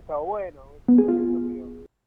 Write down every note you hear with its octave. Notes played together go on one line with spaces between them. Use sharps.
B3
G#4
F4